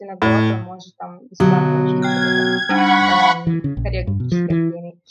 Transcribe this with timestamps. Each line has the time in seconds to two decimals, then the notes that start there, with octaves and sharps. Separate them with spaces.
0.22 A2
1.40 B2 D3 F#3
2.02 G5 F6 F#6 G#6
2.69 G3 D4 D#4 F#5 B5 C#6
3.47 E3
3.64 C#3
3.77 A#1
4.07 G2
4.20 B2
4.32 F3
4.50 E3